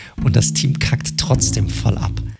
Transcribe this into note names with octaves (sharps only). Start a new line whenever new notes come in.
D#3 A3
A1 F2